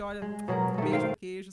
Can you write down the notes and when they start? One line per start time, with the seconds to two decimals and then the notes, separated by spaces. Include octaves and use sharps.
0.22 G#3
0.48 B2 F#3 G#3 A#4
0.78 D#3 A3
0.92 C5 F5 G5